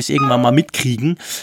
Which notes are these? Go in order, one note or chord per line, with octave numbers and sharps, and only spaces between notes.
D#6
G#5
D5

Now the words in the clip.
es irgendwann mal mitkriegen.